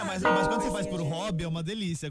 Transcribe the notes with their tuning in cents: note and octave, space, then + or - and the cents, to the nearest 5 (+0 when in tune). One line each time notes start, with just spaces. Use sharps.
C4 +0 D#4 -30 A#4 +45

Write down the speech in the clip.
É, mas, mas quando você faz por de- hobby é uma delícia.